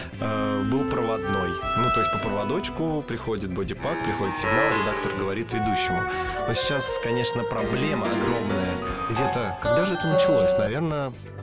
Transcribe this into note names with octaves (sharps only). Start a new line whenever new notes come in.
C4
A4
G4
E5
B3
E2
D#3
A2
G#3
G2
F#4
D5
C5
A#4
G3 G#3 F4 D#5
A#3 B3 E4 F4 G4 A#4
A3
F#3 B3 C#4 A#4
G1 D#6
C5 C#5 F#5 G#5 A5
D4
G5
F#3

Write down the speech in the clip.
э, был проводной. Ну, то есть по проводочку приходит бодипак, приходит сигнал, редактор говорит ведущему. Но сейчас, конечно, проблема огромная. Где-то, когда же это началось? Наверное,